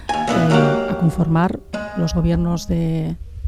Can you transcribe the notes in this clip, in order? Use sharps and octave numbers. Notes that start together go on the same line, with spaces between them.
D#2 G#5
A#2 E3 B3 E4
G#2 F#3 A#3 D#4 G4 F#5
G#3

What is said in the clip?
eh, a conformar los gobiernos de,